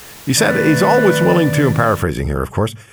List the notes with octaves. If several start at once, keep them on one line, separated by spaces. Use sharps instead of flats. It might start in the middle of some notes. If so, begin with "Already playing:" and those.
D#3 A3 C4 F4 B4 D5